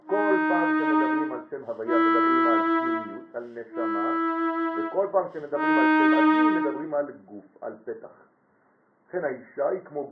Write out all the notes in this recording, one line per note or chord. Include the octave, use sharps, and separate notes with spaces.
D#4
E4
E4
D#4